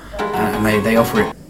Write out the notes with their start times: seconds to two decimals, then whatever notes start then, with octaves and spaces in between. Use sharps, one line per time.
0.19 G3 G#3 A#3 E4
0.33 F#3 G#3
0.53 G#3 G#4
0.72 C5 C#5
0.96 B2 C#4 A#4 G#5
1.15 E3 A3 C4 D#4 C#5 D#5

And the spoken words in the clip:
and, and they, they offer it.